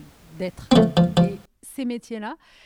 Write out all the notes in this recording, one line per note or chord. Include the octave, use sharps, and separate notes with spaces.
C4
F3 A3
F3
F3